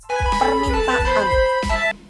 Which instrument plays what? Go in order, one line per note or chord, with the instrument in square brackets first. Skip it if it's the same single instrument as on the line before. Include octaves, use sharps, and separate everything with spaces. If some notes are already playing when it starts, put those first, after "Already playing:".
[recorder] B4 [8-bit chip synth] G#5
[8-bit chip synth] B5
[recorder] A4
G#4
B4
[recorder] A4 [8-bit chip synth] A5
[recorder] B4
[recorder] C5 [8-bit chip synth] B5
[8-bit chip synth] B5
[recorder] E5 [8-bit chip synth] A5